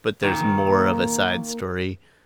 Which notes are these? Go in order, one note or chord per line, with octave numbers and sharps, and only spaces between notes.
A#2 D#3
A#3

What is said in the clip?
but there's more of a side story